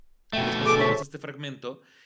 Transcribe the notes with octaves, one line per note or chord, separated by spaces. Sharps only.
B2 A3 E5 G5
G#4 A4 D6
G#4 C5 C#5 E5